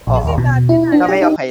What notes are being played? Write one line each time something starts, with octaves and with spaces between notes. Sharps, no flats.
A#1
D#2
B2
E4
D4
G4
D#4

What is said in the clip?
Kasi Oo. dati na, Kamay okay